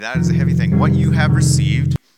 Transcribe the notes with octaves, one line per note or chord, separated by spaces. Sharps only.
F2 C3 D#3 F3
F2 C3 D#3 G3
F2 C3 D#3